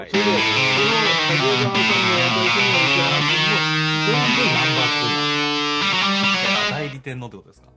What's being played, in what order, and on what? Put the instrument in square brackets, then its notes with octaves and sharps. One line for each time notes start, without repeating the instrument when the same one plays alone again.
[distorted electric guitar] G#2
A2
C3
C#3
D#3
E3
D#3
D3
C3
B2
A2
A#2
A2
B2
A2
A#2
B2
C3
C#3
D3
D3
D#3
D3
B2
C#3
D#3
D#3
D3
G3
F#3
G3
G3
F#3
G3
G#3